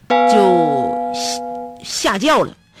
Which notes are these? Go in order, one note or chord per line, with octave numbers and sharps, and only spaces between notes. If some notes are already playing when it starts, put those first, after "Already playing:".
B3 B4 F5 G#5